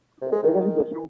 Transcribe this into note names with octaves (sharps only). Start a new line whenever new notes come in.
C3
G#3
D#3